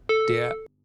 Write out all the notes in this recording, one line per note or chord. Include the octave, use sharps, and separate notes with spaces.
A4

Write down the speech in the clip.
der